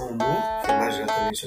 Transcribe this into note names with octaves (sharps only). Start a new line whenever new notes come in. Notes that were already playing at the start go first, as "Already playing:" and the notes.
A3
C#4 F#4
A3